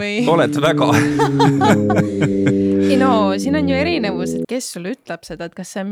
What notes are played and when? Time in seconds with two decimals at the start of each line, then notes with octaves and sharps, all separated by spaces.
0.19 D3
0.65 D3
1.12 C#3
1.57 G#2
2.05 G2
3.43 F2
3.90 E2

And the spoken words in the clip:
või..., oled väga. Ei no siin on ju erinevus, et kes sulle ütleb seda, et kas see on